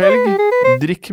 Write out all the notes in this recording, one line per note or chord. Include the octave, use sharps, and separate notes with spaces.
D5
C5
B4
G4
G#4
B4
C5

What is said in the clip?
helg. Drikk